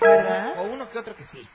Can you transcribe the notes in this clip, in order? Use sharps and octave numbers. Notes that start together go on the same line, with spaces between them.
A#4 E5 G#5